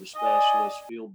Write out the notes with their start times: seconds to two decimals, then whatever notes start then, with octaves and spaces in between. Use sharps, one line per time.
0.15 D#5
0.20 G#5
0.25 D5